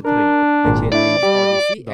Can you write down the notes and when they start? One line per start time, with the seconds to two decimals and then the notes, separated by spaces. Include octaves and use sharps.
0.05 D4 A#4
0.65 G#1 A#2
0.92 A2 D4 E4 D5
1.23 G3 G4